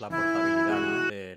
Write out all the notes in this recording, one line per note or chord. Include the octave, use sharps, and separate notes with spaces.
E3 E4
E3
G#3 F#4